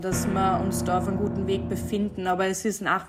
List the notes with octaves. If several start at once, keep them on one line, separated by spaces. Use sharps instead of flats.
F1 E2 A#2